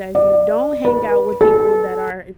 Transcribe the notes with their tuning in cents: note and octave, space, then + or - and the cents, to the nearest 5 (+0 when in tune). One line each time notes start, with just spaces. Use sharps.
D5 +25
B4 -25
A4 -30